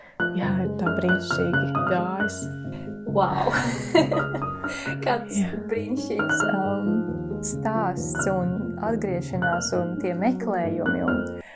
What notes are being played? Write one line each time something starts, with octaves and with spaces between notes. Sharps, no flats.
F3 F#6
F#1
G#3
F#2 F6
F3 F#6
F#1 F6
C#3 F#6
G#1 D#6
F6
G#3
F#2 F#6
C#3
G#1
G#3
C#2
C#2
B2
G#3
C#2
D#6
G#3 F6
F#2 D#6
C#4 F6
C#3 F#6
G#3
F#2
G#3
G#2
C#4
D#3 F6
F#6
G#3 F6
G#2
F3
D#2
G#3
C#3
F3
D#2
F#6
C#3 F6
F1
F3
D#2
C#3
F1
F#6
A#3 F6
G#2
C#4
F#3
A#3
G#2
A#3 F#6
F2 F6